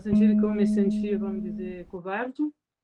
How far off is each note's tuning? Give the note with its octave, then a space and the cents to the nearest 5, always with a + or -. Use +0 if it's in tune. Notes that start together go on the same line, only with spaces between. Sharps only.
G#3 +30